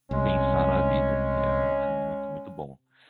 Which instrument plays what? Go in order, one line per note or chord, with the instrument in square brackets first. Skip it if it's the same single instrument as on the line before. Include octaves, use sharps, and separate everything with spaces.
[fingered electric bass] C2 [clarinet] G#3 [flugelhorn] C#4